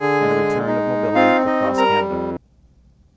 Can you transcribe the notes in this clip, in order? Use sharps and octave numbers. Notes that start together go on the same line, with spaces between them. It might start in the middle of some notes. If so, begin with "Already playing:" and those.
Already playing: D3 G#4 G#5
G#3
D#4
C4 F4 F5
D#4 D#5
G3
A#4 A#5
F2